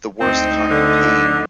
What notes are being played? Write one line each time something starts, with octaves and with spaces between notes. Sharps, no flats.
D2 C4 D#4
D3